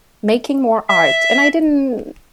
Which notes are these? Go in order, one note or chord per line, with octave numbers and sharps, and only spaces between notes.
E5